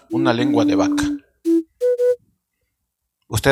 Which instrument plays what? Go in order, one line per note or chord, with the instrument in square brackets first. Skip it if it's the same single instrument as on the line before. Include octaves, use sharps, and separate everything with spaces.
[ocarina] E4
D4
E4
B4
B4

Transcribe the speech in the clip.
una lengua de vaca. ¿Usted